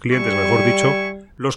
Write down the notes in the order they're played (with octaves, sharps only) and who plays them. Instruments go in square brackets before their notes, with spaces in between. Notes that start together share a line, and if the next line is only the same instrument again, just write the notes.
[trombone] G3 [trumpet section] E4 G#5 C#6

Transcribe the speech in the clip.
clientes, mejor dicho, los